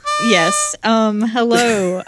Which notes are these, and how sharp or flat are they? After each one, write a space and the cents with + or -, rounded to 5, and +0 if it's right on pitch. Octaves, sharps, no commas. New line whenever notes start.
D5 +35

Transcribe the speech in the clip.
Yes. Um, hello.